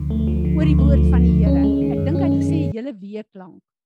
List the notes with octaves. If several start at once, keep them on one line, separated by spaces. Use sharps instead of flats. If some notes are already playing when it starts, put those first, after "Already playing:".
Already playing: D2 D3 F3
A3
F3
D3
D2
A3
F3
D3
D2
C#4
G#3
D#3
F#2
C#4
G#3
D#3